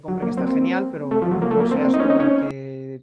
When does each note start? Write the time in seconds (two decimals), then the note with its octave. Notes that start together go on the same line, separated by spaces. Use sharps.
0.08 F#3
0.22 A#3
0.37 C4
1.11 A3
1.22 F3
1.32 F#3
1.42 A#3
1.51 A3
1.60 A#3
1.71 C4
1.94 D#4
2.00 C#4
2.10 D#4
2.20 C#4